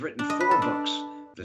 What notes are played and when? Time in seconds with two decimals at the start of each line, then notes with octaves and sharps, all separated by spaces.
0.19 D4
0.30 D#5
0.40 B4
0.51 A4
0.62 D4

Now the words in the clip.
written four books The